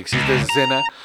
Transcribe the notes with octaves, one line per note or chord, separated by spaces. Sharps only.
C#2
A#5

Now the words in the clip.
exista esa escena.